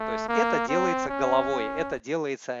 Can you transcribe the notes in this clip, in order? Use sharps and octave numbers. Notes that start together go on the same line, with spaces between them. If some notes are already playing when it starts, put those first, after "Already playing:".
Already playing: A3
A#3
C4
C#4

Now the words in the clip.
То есть это делается головой, это делается